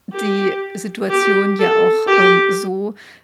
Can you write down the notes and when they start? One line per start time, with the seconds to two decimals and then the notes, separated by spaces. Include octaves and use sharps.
0.13 G4
1.10 G4
1.59 A4
2.07 G4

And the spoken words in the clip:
die Situation ja auch ähm, so,